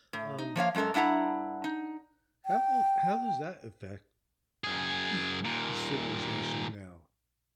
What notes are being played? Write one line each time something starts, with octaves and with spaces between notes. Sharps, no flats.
A2
D#4
F3 A#3 C#5 F5
F#2 G#3 A3 A4 A#4
G2 D4 E4 F#5 A#5
D#4
G5
F#2 G#4
D#2 A#2